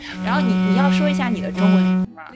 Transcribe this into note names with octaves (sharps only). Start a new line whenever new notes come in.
F#3
F#3